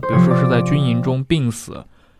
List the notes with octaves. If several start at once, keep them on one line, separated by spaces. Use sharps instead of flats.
C5
C3 F3 C#5
D5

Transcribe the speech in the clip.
比如说是在军营中病死